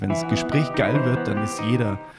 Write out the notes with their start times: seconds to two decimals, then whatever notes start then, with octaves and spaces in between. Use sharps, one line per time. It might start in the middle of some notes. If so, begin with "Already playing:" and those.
Already playing: F#5
0.10 E3 E5
0.23 F#5
0.31 B3 E5
0.52 G4 D#5
0.74 D#4
0.86 B4
0.94 E3 C5
1.17 B3
1.37 G4
1.59 D#4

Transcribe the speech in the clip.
Wenn das Gespräch geil wird, dann ist jeder